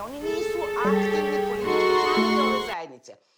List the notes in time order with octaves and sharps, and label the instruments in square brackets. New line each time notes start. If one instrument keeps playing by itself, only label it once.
[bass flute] G#4 [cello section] A4
[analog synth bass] G3 [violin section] G4 C#5
[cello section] D#4 F#4 A4 [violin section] F#5 C6 C#6
[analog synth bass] A3